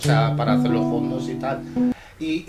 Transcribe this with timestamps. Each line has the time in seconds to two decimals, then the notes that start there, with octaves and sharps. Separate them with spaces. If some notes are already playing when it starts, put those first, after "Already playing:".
0.05 D3
0.26 D3
0.48 B3
0.69 E4
0.91 D4
1.76 B3